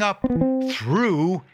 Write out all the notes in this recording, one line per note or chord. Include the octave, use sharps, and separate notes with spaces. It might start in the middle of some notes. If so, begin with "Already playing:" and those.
C4
B3
E3
C4